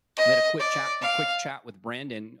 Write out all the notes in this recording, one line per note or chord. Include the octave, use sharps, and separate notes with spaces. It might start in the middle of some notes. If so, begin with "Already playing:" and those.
D#5
D5
F5